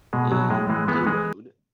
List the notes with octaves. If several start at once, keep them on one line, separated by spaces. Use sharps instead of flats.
B2 G#3
B2 F#3
A2 G#3
E3 G#3
E3 G#3 B3
E3 G#3